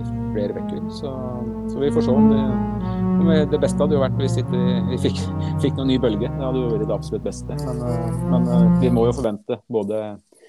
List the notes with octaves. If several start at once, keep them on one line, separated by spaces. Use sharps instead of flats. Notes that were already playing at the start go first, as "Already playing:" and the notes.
Already playing: C2 A#2 A#3
A#1 G#2 G#3
A3
A#1 A2 A#3
A3
G#3
F#3
C2 A#2
F#3
F3
G1 F#2 C#3 F#3
D#3
C#2 C3 D#3
B1 B2
D3
E3
F3
C2 B2 F3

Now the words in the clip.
flere uker. Så, så, vi får se om det det beste hadde jo vært hvis ikke vi fikk, fikk noen ny bølge. Det hadde jo vært det absolutt beste. Men, eh, men vi må jo forvente både